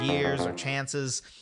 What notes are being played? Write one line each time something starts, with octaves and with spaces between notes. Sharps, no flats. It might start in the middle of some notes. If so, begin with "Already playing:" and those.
Already playing: E4 G#4
F2
F2
F2